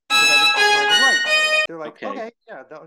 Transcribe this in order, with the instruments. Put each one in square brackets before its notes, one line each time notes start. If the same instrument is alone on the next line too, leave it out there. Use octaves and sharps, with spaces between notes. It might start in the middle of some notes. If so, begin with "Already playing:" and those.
[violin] G#5 E6
G#4 G#5
F#6 A#6
D#5 D#7